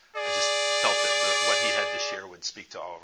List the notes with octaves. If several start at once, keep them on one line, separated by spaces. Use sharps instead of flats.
G#4 D5